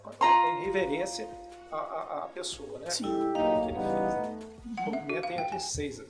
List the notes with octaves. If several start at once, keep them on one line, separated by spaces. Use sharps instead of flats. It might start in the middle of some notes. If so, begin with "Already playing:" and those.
F4 A#5 C6
G2 G#3 E4 G4 A4 E6
F#3 A3 A#3 D#4 F5
C#3 E3 G3 B3 D#4
A3
F#5
E5
F#4
F5
G5
G#5